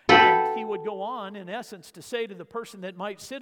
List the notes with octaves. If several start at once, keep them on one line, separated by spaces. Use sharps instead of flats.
A4 B4 F#5 G5 B5